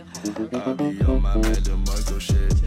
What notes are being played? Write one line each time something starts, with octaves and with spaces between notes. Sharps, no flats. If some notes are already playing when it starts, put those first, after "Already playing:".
G#2
A2
B2
C3
D3
C3
A2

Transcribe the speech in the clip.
I be on my Madam Marco shit.